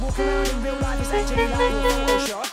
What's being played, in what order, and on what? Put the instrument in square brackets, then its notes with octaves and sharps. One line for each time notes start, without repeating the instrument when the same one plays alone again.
[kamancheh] C#4 [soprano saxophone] G4
[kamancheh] C#4
[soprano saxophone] G#4
A#4
B4
B4
B4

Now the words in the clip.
Walking around in real life, it's actually like you're Photoshop.